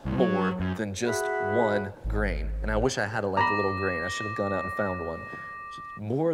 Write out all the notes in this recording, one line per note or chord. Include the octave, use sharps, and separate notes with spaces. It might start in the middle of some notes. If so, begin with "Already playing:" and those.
C2
F#3
F#2
F#4 G#4 E5 F#5 B5
G#1
A#5 B5 D6 A#6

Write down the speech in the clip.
more than just one grain. And I wish I had a, like a little grain. I should have gone out and found one more